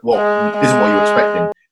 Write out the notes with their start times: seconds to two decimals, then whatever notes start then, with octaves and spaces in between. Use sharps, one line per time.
0.15 G#3
0.58 G#3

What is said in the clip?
what isn't what you were expecting.